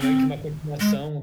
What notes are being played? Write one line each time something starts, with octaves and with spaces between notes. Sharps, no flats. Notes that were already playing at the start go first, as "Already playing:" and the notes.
C4
G#3